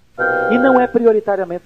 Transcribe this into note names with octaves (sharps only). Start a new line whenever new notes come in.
C2 B2 F5 G5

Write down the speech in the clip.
e não é prioritariamente